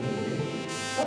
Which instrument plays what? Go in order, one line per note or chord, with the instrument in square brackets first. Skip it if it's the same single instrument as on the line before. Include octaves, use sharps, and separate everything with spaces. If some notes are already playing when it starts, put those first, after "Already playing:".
Already playing: [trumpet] C4 [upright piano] G4 A4
[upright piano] A4
G4
A4
[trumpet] C4